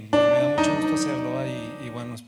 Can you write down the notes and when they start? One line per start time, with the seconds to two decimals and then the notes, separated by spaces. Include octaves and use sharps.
0.13 D4
0.58 D#4